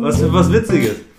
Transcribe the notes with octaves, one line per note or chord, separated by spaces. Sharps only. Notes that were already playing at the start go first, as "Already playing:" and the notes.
Already playing: A#3
F2 C3
C3 G3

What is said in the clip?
Was für was Witziges.